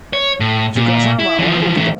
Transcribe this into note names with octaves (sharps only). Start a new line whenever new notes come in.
C#5
A2
A#2
E4
E3 F3
E3 A3